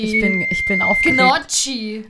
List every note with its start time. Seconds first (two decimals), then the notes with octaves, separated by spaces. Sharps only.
0.13 C#7
0.23 C7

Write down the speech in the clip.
ich bin, ich bin aufgeregt. Gnocchi.